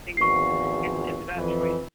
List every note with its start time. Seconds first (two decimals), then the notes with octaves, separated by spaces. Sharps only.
0.17 G#1 E2 F3 C#6 C7
1.36 F2 E3